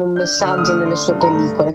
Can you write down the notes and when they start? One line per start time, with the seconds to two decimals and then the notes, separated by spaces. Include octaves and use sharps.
0.16 D4 G6
0.40 D3
0.51 F6
0.58 D#6
0.62 A3 F6
0.85 D4 C6
1.09 G2
1.21 A#5
1.33 A3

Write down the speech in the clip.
un messaggio nelle sue pellicole,